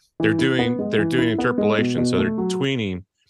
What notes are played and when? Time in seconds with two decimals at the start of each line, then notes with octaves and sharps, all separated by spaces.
0.20 E3
0.39 E4
0.59 B3
0.79 G#3
0.98 E3
1.18 E4
1.38 B3
1.58 G#3
1.78 B2
1.98 B2
2.18 A3
2.38 F#3